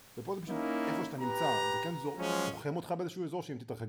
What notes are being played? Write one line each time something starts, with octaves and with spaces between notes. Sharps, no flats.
A#3 C#4 D#4 E4
G4 B4 A#5
F3 F#3 G#3 C#4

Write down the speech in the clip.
ופה זה פשוט איפה שאתה נמצא זה כן זור תוחם אותך באיזשהו אזור שאם תתרחק